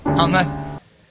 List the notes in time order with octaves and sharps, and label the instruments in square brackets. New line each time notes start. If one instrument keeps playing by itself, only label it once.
[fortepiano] D2 C#3 G3 D4